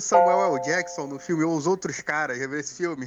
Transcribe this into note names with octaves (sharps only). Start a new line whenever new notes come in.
C5 F5 A5